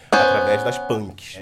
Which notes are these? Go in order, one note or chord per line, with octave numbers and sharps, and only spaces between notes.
B3 C#4 C5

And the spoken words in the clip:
através das punks.